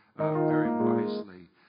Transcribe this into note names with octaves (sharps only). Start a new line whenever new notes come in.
D#3 D#4
F4
D#4
A#3
A#2 G#3